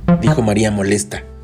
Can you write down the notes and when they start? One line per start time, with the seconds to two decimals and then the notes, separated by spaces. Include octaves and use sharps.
0.08 F3
0.27 D#3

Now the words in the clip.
dijo María molesta,